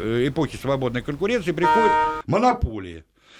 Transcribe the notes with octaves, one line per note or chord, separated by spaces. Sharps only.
D#4 A#4